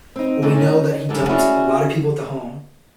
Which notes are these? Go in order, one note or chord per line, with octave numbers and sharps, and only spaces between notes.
C4 D#4
C3 E3 A3 D4 D#4
C#4 D#4
F#2 D3 G3 G#3
C#4 E4 F#4 G#4 D5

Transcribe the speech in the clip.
well, we know that he dumped a lot of people at the home.